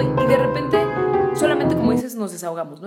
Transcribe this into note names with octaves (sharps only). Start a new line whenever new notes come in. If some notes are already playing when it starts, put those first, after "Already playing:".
Already playing: C#2 C3 D#3 B4
C5
B4
G#4
F#4
G4
F#4
F4
F2 C3 E3 D#4
B3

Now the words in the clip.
Y, y de repente solamente como dices nos desahogamos, ¿no?